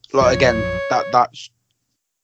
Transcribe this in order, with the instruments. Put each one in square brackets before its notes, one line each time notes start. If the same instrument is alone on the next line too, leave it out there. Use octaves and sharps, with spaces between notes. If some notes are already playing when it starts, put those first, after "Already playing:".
[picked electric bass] A#1 F#2 F3 [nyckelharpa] C#5